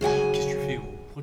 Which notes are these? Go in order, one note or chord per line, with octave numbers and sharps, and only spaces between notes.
C#3 F#3 F#5 G#5